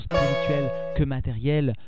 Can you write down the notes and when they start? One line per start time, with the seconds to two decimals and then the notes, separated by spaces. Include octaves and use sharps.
0.11 E3 C#5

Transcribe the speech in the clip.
spirituel que matériel